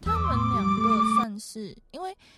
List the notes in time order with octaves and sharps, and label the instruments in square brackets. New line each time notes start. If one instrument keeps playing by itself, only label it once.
[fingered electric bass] E2 [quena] E6
[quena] D6
C6
[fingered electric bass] A2 [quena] D6
[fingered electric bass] G3
A3